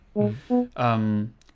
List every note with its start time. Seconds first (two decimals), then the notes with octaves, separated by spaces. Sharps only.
0.16 G#3
0.50 B3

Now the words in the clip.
嗯。嗯，